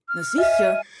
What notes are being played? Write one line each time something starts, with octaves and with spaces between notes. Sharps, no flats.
F6
D#5 E5 G#5 F6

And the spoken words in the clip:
Na sicher.